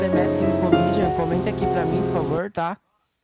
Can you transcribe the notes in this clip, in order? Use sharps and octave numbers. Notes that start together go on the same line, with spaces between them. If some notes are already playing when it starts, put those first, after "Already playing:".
Already playing: F#2 C#4 C#5
C#3 F3 A3 C#4 D#4 D#5
F#2 E4 E5
C#3 F3 A3 C#4 F4 F5
C#2 F#4 F#5
C3 F3 G#3
C#2 F#4 F#5
C3 F3 G#3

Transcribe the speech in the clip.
The Masking Comedian. Comenta aqui pra mim, por favor, tá?